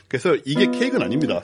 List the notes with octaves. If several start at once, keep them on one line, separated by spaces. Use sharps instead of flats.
B3 F4 D#5